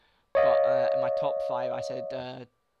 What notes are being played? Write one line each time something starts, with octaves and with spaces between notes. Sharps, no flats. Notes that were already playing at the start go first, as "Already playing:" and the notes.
C#5 D#5 F5